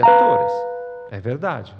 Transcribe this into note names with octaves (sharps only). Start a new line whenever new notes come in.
B4 F5 A#5